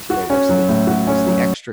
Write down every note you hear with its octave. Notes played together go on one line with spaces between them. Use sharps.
F#4
C#4
F#3
A2
F#4
C#4
F#3